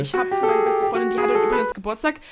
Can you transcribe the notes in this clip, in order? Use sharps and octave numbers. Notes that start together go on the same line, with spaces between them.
F#4
G4
A4
G#4
G4
G4
F#4
G#4
A4
B4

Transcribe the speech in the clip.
Ich habe für meine beste Freundin, die hat heute übrigens Geburtstag.